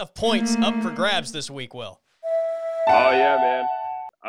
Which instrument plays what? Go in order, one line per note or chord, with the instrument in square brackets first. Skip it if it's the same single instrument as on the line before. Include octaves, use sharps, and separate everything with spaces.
[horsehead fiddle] A3 A#3
[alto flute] E5
[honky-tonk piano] F#5 A5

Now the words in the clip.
of points up for grabs this week. Will. Oh yeah, man. Uh,